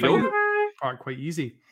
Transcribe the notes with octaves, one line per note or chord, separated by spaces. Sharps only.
F#4
C5
G#4